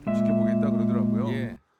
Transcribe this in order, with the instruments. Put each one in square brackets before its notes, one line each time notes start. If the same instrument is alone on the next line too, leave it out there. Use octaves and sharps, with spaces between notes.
[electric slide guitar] A#2 E5 [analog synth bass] G#3